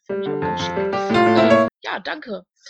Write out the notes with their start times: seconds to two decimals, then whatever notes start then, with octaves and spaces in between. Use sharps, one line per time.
0.09 G3
0.26 D3
0.42 F2
0.59 F2
0.76 G3
0.92 G3 G4
1.10 A2 F4
1.26 A2
1.37 E4
1.43 A#3
1.50 C#5